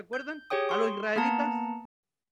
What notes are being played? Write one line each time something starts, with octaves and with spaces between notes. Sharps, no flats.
G6
G4 G#4 C#5 G5 D#6
C6 C#6
A#3 B3 F#5 A5 A#5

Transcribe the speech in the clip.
acuerdan? A los israelitas.